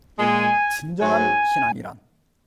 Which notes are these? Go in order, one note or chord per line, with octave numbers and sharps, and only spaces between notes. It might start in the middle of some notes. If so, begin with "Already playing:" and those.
A#2 G#3 G#5
G#2 F#3 G#5